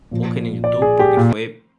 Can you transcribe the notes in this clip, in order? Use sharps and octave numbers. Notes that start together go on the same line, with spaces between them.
A#2 F3
D5
G#4
G4
A#2